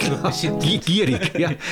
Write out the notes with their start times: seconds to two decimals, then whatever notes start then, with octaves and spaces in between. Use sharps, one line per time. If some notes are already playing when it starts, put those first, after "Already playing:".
Already playing: C#3 E3 G#3 F#5 G#5
0.45 C#3 E3 G#3